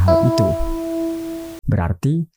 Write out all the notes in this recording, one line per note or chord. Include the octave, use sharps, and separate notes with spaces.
E4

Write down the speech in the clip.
hal itu. Berarti